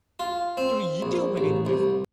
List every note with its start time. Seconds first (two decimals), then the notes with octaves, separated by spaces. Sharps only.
0.20 F4
0.57 C4
1.02 A#1
1.38 A1
1.67 C2